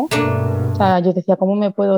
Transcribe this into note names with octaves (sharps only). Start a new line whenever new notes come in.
G2 B2 A3 A#3 D4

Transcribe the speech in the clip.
O sea, yo decía, ¿cómo me puedo?